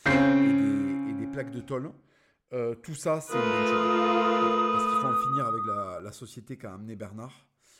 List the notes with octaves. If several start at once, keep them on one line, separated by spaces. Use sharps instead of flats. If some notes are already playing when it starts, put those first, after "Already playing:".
C#3 C4 C#4 G6 C7
A3 F4 A#4 B4 D#6